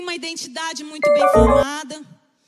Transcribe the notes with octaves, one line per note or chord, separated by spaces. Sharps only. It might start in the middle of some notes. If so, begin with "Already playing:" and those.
D5 C7
C#5 F#5 D6
A#1 A#3 A4 D#5
C#5 D5 G#5 C6